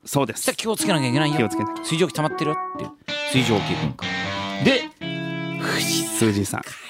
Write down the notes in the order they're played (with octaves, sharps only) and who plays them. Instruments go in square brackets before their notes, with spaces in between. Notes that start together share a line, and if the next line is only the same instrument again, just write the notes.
[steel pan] D#4
E4
F#5
E4
C6
D6
C5
F#4
F#4
D4
[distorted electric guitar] D4
D#2 A#2
F#2 C4
G2
D#4
[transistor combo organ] C#3 F3 [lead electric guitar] E4
[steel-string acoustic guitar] A2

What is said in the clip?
そうです気をつけなきゃいけないよ。気をつけなきゃ水蒸気溜まってるよっていう。水蒸気噴火。で、富士富士山